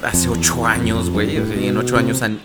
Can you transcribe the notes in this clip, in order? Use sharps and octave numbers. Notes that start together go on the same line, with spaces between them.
F2
E2
F2
F2
G2
A2
B2
C3